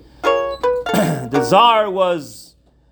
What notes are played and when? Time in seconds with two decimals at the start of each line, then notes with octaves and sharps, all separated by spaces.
0.24 F4 G#4 A#4 C#5
0.63 B4
0.86 A4 F5
1.34 D4 F#4 A#4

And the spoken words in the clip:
the Tsar was